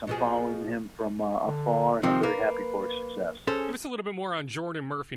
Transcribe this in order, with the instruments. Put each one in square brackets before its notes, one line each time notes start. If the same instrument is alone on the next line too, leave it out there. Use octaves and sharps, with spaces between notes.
[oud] B2 F3 G#4
[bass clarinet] D3
[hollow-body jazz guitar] C3 D#3 F3 [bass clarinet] C4
[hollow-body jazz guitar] A#3 [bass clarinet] B4
[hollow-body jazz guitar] C#4 A4 C5 [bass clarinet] G#4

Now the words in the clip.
I'm following him from uh, afar, and I'm very happy for his success. Give us a little bit more on Jordan Murphy.